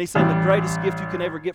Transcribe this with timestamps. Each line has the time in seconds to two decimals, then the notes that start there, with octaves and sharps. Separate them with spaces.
0.15 A1 G3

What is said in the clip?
he's saying the greatest gift you can ever get